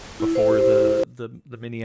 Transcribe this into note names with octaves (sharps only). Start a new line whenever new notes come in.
E4
C5
G4